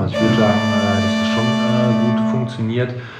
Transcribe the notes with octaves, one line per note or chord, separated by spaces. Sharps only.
A3 D5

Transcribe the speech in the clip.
Also ich würde ja. sagen, äh, dass es schon äh, gut funktioniert.